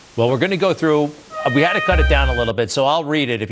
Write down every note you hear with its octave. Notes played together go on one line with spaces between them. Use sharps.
D#5
C2 G5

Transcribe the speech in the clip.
Well, we're going to go through. Uh, we had to cut it down a little bit, so I'll read it if